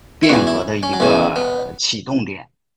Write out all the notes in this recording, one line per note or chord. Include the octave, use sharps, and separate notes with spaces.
E4
E2 E3 F#4
E4
C#4
F#3
E2 C#3 E3 A3
B3